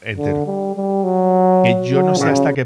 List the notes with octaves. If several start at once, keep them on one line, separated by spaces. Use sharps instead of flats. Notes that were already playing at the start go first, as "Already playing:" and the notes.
D3
G3
G3
F#3
F#3
C#3